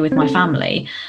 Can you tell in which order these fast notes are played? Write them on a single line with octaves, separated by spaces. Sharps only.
C4 C#4 A4